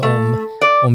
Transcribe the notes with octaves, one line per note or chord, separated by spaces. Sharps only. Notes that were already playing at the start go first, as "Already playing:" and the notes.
A3
D5